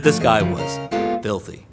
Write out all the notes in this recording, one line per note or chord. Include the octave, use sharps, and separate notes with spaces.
G#2 F3 A3 D4 F#4
E2 G#4 C5 D#5
F#2 C#3 F3
C#3 C#4 A#4 D#5
G#3 A#3 B3 F4 G4 A4